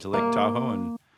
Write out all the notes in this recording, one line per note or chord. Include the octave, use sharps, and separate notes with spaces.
A#3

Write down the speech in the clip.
to Lake Tahoe and